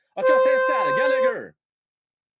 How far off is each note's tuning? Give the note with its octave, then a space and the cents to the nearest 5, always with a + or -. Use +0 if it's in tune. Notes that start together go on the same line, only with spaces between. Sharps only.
C5 -10